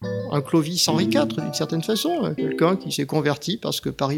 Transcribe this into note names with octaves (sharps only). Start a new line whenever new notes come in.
A2 F#3 B4 D5 A6
C5
A2 C#3 A3 A#3 E4 F4
D5 D#5 F#5 A5 D6
C#6 G#6
C4 E4 G4 A#4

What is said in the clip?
un Clovis Henri IV, d'une certaine façon, euh, quelqu'un qui s'est converti parce que Paris